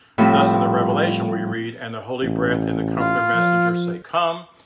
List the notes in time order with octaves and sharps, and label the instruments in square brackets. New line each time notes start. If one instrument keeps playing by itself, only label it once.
[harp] A2 F3 G3 C4
[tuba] A1
[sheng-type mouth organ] F4
[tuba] F3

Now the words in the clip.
Thus, in the Revelation, we read, And the Holy Breath and the Comforter Messenger say, Come,